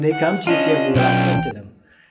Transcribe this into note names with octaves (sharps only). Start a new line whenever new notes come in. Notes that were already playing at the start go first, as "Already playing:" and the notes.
F#5
C#4 D4 F4 D#5
B1 G5